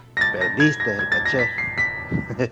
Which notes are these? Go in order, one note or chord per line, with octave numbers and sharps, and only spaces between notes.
A#6
A6
A#6
G#6
A#6
G#6
A6
A#6
B6
C7
B6